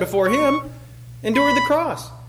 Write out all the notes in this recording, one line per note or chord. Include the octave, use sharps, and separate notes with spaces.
C#6
B5